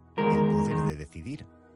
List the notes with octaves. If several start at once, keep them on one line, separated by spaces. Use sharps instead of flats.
E2 D#3 G#3 A#4
D#3 G#3